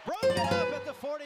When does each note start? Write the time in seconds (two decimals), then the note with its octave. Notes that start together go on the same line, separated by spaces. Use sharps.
0.23 C5
0.30 D5
0.37 A#5
0.44 G#5
0.51 B4